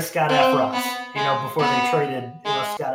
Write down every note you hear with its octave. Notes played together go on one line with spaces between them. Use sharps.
C4
B3
G#3
B3
G#3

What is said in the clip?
Scott Effross, you know, before they traded, you know, Scott